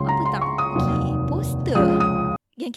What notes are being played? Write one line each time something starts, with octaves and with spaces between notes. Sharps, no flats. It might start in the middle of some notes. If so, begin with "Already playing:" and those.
Already playing: C#2 C#3 F#3 C6
A#5
C6
C#6
D#6
F1 D#2 D#3 F#3
C#2 C#3 F3 G#3 D#6
D#6